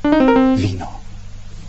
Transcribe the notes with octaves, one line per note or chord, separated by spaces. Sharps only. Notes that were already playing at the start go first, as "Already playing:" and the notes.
D4
D#4
C4
A#4
C4